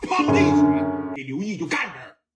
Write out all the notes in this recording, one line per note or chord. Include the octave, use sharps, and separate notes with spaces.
D4
F#2 D3 C#4